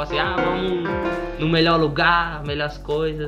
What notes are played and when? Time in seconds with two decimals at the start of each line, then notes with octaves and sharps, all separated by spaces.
0.10 F3 C6
0.37 D#3 B3 C#4 C5 F#5 F6
0.85 F3 G3
1.03 E3 F3 F4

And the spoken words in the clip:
assim, ah, vamos no melhor lugar, melhores coisas.